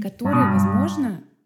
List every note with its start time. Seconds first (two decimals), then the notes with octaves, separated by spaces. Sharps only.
0.25 G2
0.33 B2
0.42 G2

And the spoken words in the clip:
которые, возможно,